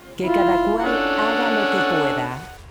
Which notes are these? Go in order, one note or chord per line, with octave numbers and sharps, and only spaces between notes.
E4 F4
C#4 D4 A4 F#5